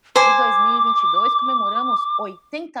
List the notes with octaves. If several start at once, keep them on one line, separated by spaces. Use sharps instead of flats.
C5 G#5 D6